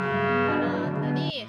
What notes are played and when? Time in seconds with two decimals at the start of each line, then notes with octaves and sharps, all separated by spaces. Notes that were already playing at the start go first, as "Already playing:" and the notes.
Already playing: C#3 F#3
0.11 G2
0.29 B3
0.48 B2 D4
0.60 G2
0.66 F#3
0.73 A2
0.85 B2 D3
0.93 C#3
1.01 B2 B3